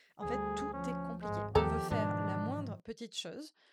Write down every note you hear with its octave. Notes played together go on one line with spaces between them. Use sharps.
D2 G3 G#4
F3 C#4
G#1 G#2 G#3
D#2 D#3 F3 B3 G4 A4 A#4
G#2 B2 E3 D4